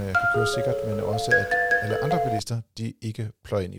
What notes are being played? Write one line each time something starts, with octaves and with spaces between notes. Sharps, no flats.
F5 F6
G#4
C#5
A4
A4
F5
B4 G#6
F5 A6
B4 G#6
A4
F5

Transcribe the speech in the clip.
øh, kan køre sikkert, men også at alle andre bilister, de ikke pløjer ind i